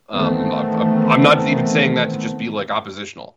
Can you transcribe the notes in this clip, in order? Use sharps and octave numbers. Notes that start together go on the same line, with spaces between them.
D#3 E3 A3 B3 C4